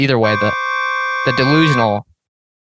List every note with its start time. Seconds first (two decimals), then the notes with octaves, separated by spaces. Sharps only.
0.23 C5 C#6 D6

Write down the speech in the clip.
either way, the, the delusional